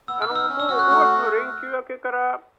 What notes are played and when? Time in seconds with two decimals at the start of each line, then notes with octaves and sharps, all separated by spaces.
0.08 B3 E6
0.22 F6
0.29 D#4
0.35 E6
0.49 C#4
0.60 E6
0.69 F#4 F6
0.79 F#6
0.90 A3